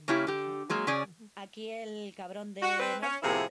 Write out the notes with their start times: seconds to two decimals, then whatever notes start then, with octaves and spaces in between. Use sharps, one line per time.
0.08 C#3 A#3 C#4 E4 G4
0.27 D3 G4
0.70 F#3 G#3 A#3
0.87 C#3 C#4 G#4 D5
2.62 F#4
2.80 C4 B4
3.02 C#4
3.22 A2 C3 F3 A#3 E4 G#4